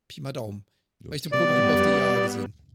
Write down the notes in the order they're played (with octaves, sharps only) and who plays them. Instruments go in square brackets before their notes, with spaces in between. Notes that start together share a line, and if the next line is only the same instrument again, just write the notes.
[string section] G3 B3 [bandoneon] D5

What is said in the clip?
Pi mal Daumen. Ja, Habe ich den Prototyp auf die. IAA gesehen.